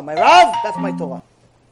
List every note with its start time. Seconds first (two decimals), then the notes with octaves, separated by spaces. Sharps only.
0.17 F5
0.31 A5
0.54 A#5
0.75 F3 C4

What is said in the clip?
My Rav, that's my Torah.